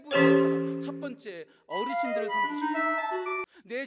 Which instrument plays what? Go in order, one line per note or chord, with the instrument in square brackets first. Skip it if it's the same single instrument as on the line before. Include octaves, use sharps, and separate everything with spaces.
[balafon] E3 C#4 G4 A4 C5 C#5
[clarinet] B5
F5
D#5
G#4
B5
D4
D#4
E5
A5
F#4
D6